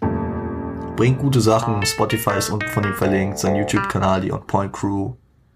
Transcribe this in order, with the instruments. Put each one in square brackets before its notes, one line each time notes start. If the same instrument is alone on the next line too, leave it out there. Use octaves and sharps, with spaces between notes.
[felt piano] D#1 F2 C#3 A3
[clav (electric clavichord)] A#2
A4
A#4
A3
D#4
A#3
D2
D2
G3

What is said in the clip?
Bringt gute Sachen. Spotify ist unten von ihm verlinkt. Sein YouTube-Kanal, die On Point Crew.